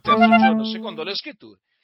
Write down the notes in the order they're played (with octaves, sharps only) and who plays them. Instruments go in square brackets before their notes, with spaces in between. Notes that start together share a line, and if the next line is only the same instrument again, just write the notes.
[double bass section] A3 [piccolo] D6
[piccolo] F5
F5
G5